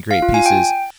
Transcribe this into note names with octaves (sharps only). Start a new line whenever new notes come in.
F5
F4
G#5
G5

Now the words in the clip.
great pieces.